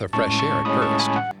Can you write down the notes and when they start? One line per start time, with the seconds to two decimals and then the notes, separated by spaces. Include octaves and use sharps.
0.13 A2 G#3 C#4 A5 C#6
0.39 A5 C#6
0.65 A2 G#3 C#4 B5 D#6
0.82 A5 C#6
0.99 G#5 B5
1.16 F#5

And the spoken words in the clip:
of fresh air at first.